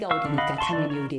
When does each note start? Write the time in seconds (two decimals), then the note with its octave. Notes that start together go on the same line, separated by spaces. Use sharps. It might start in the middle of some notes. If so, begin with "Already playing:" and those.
0.11 F5 C#6 E6
0.25 D3 D4
0.38 D#5 F5 F#5 B5
0.58 A5 C6 C#6
0.73 D#3 E3 D5
0.90 A#4 C#5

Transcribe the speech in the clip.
가 어리니까 당연히 의리에